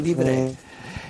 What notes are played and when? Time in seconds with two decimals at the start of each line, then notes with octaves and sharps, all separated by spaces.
0.15 C3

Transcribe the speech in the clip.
vivere è?